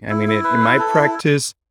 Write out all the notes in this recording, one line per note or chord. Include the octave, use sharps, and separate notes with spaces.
E4
E4
B4
E4
A4
E4